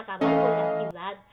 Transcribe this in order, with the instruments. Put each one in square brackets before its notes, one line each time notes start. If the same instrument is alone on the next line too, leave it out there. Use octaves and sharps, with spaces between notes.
[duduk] E3 [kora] A3 A4 [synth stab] C#4 [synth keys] D#5 F5